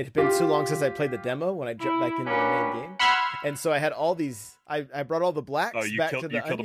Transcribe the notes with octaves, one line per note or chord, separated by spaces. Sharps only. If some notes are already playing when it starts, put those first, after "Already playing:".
F4 G4
E4
F#3 A#3 C#4 D4 G4 B4
F#5 B5 C6 E6 F6 G#6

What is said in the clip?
It had been so long since I played the demo when I jumped back into the main game, and so I had all these. I, I brought all the blacks oh you back killed to the you killed a